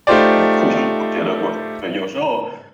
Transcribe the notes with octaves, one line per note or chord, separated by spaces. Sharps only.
A3 D#4 F4 G4 C5 D5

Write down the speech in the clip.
合作互相妥协的过程。对，有时候